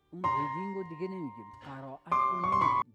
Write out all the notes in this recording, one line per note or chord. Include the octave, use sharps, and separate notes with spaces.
A#5 C6
C6 D6
C#6
C6
B5 C#6